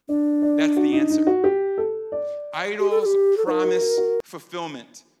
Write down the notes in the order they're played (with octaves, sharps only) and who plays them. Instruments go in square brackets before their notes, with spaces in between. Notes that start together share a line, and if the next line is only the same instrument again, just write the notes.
[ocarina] D4 [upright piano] D5
[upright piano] D5
F#4
D#4
D#4
F#4
G4
A4
D5
[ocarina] G4
A4
A4
G4
A4
[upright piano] D#4 [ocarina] A#4 C5
[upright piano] F#4
F#4
F#4